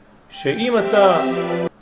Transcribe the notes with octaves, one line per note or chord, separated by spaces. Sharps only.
G5
C4 G4 E5
F3 B4 D5